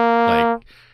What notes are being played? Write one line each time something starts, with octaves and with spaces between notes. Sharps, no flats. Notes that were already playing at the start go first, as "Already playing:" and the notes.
Already playing: A#3